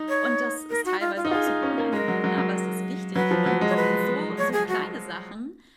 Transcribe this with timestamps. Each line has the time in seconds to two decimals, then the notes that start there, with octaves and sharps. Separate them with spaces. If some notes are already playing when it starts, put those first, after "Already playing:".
Already playing: D#4
0.09 C#5
0.70 A#4
0.85 F#4
1.01 F4
1.17 F4
1.25 D#4
1.31 F4 G#4
1.47 D#4
1.63 C#4
1.78 A#3
1.93 G#3 A#4
2.08 F#3
2.24 F#3
2.38 F#3
3.15 F#3 B4
3.31 F3
3.46 F#3
3.61 G#3
3.70 C#5
3.76 B4
4.38 C#5
4.53 G#4
4.69 F#4